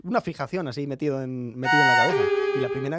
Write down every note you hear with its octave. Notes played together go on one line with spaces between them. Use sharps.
F#5 A#5
G4 G#4